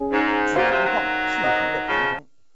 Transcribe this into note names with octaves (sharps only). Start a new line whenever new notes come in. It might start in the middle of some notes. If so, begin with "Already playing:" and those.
Already playing: C#4 G#4
G#2
A#2 F#4 C5 F5 C6
C3
D#3 F#3
C5 D#5 F#5
C#3 F3